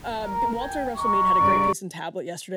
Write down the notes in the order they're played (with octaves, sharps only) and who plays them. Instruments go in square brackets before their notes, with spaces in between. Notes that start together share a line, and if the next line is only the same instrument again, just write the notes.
[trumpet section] A#4
G5 G#5
G#3 A#5 C#6
[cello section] G2 C#3 D5